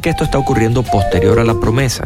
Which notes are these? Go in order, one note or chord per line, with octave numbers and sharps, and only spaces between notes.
G5
F5
D5
A#4
A#4
F4
F4